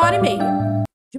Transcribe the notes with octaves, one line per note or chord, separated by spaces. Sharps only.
A2 D5 F5
G3
D4 E5 G5
A2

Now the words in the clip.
hora e meia. De